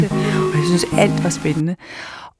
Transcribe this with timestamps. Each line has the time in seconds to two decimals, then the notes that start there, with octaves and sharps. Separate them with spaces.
0.11 D#3 G#3 C4 F#4
0.23 G#4
0.31 F#4
0.52 F4
0.72 D#4
0.92 D#3 G#3 C4 C#4
1.20 C#4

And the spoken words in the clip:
mm. og jeg synes, alt var spændende.